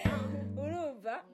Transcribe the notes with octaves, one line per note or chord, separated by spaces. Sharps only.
G2 A3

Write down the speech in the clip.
Urumva?